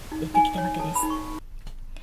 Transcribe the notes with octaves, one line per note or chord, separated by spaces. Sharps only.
D#4
D#4 G#5
C#5
A4 A5
B5
D#4
C#6